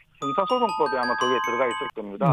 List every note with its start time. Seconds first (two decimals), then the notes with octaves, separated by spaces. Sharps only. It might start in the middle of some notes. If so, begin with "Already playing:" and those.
0.22 D#6
0.50 B5
0.69 A5
0.86 G6
1.03 G#6
1.21 C6
1.44 C#7
1.71 F#7